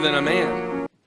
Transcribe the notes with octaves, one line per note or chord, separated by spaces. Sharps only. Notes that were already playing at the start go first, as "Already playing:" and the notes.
Already playing: D3 F3 F#3
A#3
C#4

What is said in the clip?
than a man.